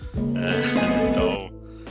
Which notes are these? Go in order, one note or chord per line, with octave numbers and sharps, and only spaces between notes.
C#3 G#3 A#3
B3 A4
F#3 A3 C4 D#5 G#5